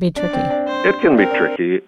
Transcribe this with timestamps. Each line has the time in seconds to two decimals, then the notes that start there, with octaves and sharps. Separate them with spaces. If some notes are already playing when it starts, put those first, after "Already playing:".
0.16 D4 D5
0.33 C4
0.50 D4
0.67 C5
1.11 D4
1.17 C4 A#4
1.31 D4